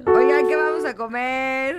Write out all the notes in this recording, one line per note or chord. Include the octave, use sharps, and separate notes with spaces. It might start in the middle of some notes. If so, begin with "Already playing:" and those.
F#4 A4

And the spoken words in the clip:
Oigan, ¿qué vamos a comer?